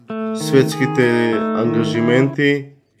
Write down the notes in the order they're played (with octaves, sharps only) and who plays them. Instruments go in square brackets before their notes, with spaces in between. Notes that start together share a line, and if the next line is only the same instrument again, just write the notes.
[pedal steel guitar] A3
D#3
G#4
D#4
A3
D#3
E4